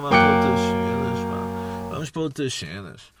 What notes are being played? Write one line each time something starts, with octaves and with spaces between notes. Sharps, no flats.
F#2 A#3 G5 D6 F#6 C#7